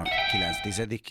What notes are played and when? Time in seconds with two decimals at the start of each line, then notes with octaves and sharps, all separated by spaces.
0.06 F#5
0.12 E5
0.19 G5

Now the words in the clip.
a 9 tizedik